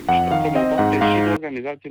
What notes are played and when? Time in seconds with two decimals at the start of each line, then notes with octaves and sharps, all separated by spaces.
0.09 F2 F#5
0.31 D#3 F5
0.55 C4 D#5
0.78 G#2 F#5
1.01 G#2 F5